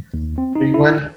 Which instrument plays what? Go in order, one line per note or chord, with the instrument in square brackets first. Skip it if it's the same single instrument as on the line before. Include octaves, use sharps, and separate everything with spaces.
[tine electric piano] D#2
C4
D#4
E4